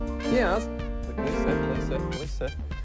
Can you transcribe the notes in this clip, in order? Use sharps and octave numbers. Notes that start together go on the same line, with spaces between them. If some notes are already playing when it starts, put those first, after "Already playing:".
Already playing: A#3 D4
A#3 D4
A3 C4
G3 A#3
D#3
G3
F3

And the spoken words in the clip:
Yes. Please sit. Please sit. Please sit.